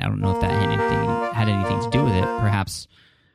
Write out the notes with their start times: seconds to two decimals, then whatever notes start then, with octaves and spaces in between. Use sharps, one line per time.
0.22 A#3
0.50 G4
0.78 A#3 A#4
1.07 F4
1.21 D5
1.36 F4
1.42 F5
1.63 A#3 D5
1.92 A#3 D5
2.20 F4 C5